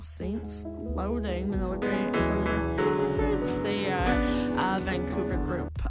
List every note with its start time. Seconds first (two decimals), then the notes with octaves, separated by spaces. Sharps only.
0.21 G#3
0.43 G#2
0.65 E4
0.86 B3
1.08 G#3
1.28 G#2
1.50 B2
1.71 E2
1.82 G#3 B3
1.92 C#4
2.14 E3 F#3 G#3
2.36 B2
2.46 E3
2.57 E2
2.78 D3 F#3 G#3
2.99 C#3
3.21 D4
3.42 B3
3.63 G#3
3.85 C#3
4.06 C#3 B3 D4
4.27 E2
4.49 E2
4.70 F#3
4.91 C#3
5.12 E2
5.34 D3